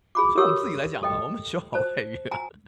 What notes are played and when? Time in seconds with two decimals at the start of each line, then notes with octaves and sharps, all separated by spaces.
0.15 G#4 B5 D6
0.38 G4 A4 A#4 C#5 C#6 E6
1.03 A4 D#5 G5
1.74 C5 A5
2.31 G#5 A#5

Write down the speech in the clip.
所以我们自己来讲了，我们学好外语，